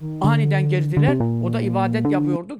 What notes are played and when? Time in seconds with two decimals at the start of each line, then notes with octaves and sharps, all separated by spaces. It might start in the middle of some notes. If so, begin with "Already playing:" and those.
Already playing: D#3
0.24 D3
0.97 D3
1.08 C3
1.20 A#2
2.05 D3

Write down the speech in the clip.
aniden girdiler. O da ibadet yapıyordu.